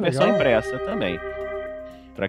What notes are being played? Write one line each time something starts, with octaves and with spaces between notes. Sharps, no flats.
G4 D#5